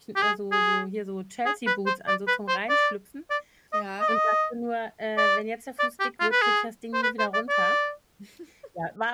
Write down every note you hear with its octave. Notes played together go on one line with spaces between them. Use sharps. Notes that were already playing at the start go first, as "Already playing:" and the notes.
G4
G#4
G#4
G#4
B4
C5
D5
B4
C5
D5
D5
D#5
D#5
D5
D#5
D5
D5
G4
F4
B4
G#4
C5
B4
C5
D5
D5